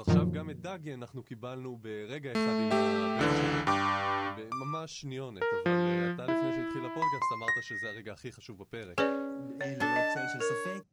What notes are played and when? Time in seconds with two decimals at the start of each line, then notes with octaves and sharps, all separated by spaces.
0.08 F#2 A#2 D#3 F3 F#3
2.35 A3
2.71 A3 G4 E5
3.19 C#2 D3 E3
3.67 G2 G5 D6
4.52 D6
5.41 A#4
5.66 F3
6.28 E4
7.02 B5
7.22 C6
7.48 A#6
8.98 C#4 G#4 B4 D5
9.61 C#5
9.80 D4 A4 A5
9.96 D#5
10.16 F#5
10.40 A#4 C#5